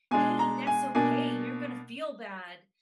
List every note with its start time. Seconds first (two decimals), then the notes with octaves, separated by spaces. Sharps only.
0.11 B2 G#3 D4 G#5
0.39 A#5
0.67 G#5
0.95 B2 A#3 D4 G#5